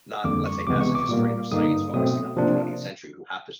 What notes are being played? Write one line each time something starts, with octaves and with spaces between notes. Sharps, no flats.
F2 D3 G3 A#3 D6
C#6
C#2 C3 E3 G#3 B3 D6
C#6
D6
A#2 G3 A#3
G2 D3 G3 A#3 D#4 D#6
B2 F#3 A3 C4 D#6
C3 F3 A#3 D4